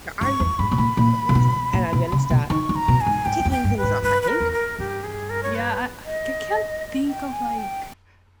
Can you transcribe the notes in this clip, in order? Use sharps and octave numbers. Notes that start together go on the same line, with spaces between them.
G2 C#6
E2
G2 B5
B2
A#2
A#2
C#3
B2
A#2
B2
C#3
B2
D#3 C#6
D#3
A#5
B2
G#5
G#2
G2 G5
G2
E2
G5
G2
B4
G#2
G2 B4
B4
A#4
E2
A#4
G2 G4
G#4
A#4
C#5
B4
D#5
G5
G#5
G5